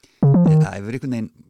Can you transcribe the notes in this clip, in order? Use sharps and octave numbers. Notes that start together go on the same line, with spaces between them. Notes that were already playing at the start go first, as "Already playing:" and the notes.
C#3
F3
D#3